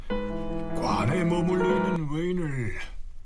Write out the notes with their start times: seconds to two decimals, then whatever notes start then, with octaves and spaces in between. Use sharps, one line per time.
0.10 G#2 B4
0.30 E3
0.50 E3
0.70 E3
0.90 G#2
1.09 E3
1.30 E3
1.49 E3
1.60 A#4
1.69 G#2 B4